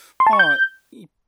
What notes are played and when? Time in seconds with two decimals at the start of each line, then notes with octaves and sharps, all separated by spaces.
0.20 C6
0.27 A5
0.33 C#6
0.39 G6